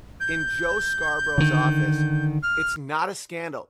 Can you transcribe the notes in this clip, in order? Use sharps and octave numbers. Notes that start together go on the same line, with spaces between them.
G6
D3 D#3
F6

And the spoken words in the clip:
In Joe Scarborough's office, it's not a scandal.